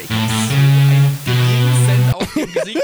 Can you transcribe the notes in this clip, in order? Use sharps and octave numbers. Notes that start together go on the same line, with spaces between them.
A2
A2
C#3
B2